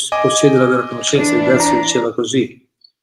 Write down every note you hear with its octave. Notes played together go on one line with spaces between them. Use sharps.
D#5 G#5 D6
E3 D4
A#5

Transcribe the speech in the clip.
possiede la vera conoscenza. Il verso diceva così,